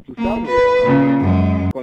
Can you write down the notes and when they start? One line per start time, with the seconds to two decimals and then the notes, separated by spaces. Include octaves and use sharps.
0.18 A#3
0.48 B4
0.83 A#2 C#3
1.20 F#2 G#3